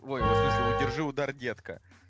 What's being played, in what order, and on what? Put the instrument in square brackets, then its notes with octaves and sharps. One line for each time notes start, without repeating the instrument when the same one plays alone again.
[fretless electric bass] A1 G#2 [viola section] A#4 G5 [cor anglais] C#5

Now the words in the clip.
Ой, в смысле, у «Держи удар, детка».